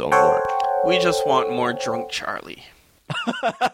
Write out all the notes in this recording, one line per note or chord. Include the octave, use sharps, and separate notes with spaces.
A4 C5 C#5 F#5 G5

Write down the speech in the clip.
own work. We just want more drunk Charlie.